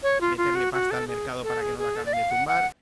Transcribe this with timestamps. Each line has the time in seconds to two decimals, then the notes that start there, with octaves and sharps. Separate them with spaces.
0.03 C#5
0.21 F4
0.37 F4
0.55 F#4
0.73 F#4
0.91 A4
1.07 G#4
1.43 A4
1.61 G#4
1.78 G#4
1.95 A4
2.06 D5
2.13 F5
2.31 F#5
2.48 F#5